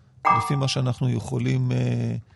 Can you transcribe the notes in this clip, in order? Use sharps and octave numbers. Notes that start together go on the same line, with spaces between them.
F#5 G5 A#5 D6